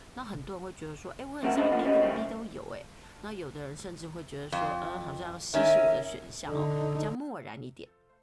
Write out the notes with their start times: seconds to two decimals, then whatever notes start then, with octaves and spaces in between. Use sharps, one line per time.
1.43 E2 A3 C4 A#4 E5 F#5
1.56 C#4 D4 G#4 B4 C5 D#5
1.71 D2 F3 A#3 D4 F#5
1.85 C#4 G4 B4 D#5
2.01 G2 C3 D#3 G3 A3 C4
4.52 F2
5.54 D#3 C#4 E5
6.47 D3 D#4